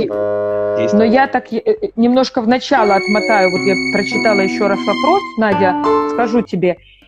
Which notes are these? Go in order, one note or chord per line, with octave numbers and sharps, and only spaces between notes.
G#2
F#4 C#7
D#4 C#5
C3 F#4
B3 E4 F#4
C6
D4
A4 C6